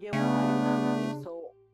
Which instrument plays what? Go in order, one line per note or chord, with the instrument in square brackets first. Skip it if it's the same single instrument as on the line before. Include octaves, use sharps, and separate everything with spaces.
[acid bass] C#3 [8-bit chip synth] A3 [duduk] B3 [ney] D4